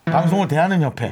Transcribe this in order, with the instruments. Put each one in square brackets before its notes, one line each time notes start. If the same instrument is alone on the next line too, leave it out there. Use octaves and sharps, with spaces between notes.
[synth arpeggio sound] E3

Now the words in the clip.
방송을 대하는 협회.